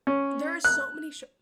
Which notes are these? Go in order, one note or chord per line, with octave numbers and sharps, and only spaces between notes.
C#4
F#6